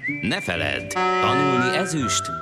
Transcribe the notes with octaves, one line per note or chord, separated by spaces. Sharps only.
F#3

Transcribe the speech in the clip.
Ne feledd, tanulni ezüst,